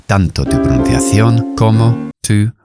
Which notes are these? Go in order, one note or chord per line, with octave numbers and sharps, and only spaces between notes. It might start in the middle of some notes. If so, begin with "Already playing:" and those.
C#4 D#4 E4 G4
C4 F4 A4
D#2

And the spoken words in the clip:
tanto tu pronunciación como tu